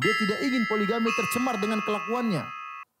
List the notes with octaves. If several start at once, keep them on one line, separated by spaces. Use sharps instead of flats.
E6 G#6 A6 B6 C7 F7
C#6 D#6 D#7 E7